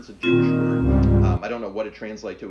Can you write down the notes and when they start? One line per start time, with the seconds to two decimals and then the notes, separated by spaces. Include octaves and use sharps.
0.23 A#2 D#3 C4 F4
0.81 C#2 G#2 G3